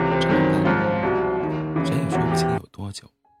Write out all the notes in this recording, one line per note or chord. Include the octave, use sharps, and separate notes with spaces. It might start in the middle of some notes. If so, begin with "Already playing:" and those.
Already playing: C#2 C3 E3
C4
F#2 D#3 C4
G#2 F3 F4
C2 B2
D#2 D#3
D#2 C#3 E3
E2 C3 E3 F#4
G4